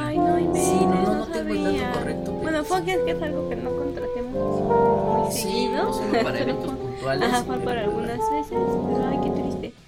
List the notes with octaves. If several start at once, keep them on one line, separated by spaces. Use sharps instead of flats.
F2 C#3 E3 F4
F#4
F2 D3 G3 C4 G4
G#4
G#4
A4
F2 C#3 F3 B4
C5
B4
B4
G2 D3 F3 A3 C5
A#4
A4
A4
B2 G#3 C4
G#4
G4
F2 C#3 E3 G3 F#4
G4
G#4
A4
F#2 D3 F3 G#3 B3 A#4
G#4